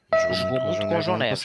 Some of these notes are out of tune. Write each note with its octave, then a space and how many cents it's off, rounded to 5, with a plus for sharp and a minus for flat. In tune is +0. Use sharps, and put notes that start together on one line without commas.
E5 -30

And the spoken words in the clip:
Jogou, jogou muito, muito, com o João Neves.